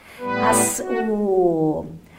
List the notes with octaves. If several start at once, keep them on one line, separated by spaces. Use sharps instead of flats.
A2 G3 B3 B4
F#4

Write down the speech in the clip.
As, o,